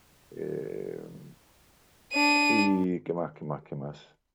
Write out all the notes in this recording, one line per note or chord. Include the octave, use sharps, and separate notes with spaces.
D4 D#7